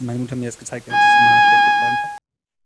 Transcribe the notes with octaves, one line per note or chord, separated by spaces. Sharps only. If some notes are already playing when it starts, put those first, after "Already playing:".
G#5